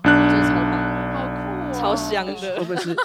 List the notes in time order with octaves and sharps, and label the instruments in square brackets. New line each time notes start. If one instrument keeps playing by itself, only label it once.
[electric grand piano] B1 D4 F#6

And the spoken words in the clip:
我觉得超棒的，好酷哦，超香的。会不会是